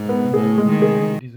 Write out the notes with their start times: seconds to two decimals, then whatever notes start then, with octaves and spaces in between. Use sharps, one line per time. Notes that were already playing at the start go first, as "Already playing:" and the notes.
Already playing: G#2
0.09 B3
0.34 A2 G#4
0.58 G#3
0.69 D#3
0.82 G#4